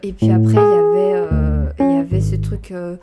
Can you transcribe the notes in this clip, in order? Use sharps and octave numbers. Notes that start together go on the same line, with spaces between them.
A2
G#4
D2
C#4
G#1